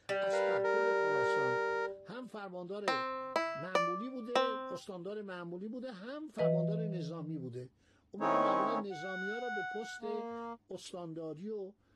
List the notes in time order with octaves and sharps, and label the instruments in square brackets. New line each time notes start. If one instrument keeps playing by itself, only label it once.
[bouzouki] G3
[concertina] A#4 B4 F5
A#4
[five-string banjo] C4
E4
D5
C4
[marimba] E3 B4 D#5
[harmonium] D#3 C4 C#4 D#4 E4 C#5
F#5
A#3